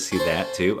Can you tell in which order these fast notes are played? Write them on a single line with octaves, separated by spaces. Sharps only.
C#4 A4 C5